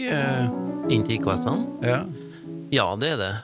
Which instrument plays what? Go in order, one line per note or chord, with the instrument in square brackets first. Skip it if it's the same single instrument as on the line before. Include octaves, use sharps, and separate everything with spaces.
[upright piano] A3
B2 F#3 B3
B3
B2 F#3 C#4
D4
C#3 E3 G#3 E4
D4
C#3 E3 G#3 C#4
B3
B2 F#3 C#4
D4
B2 F#3 E4
C#3 E3 G#3
C#3 E3 G#3 C#4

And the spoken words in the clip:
Eh. Inn til IKS-ene? Ja. Ja, det er det.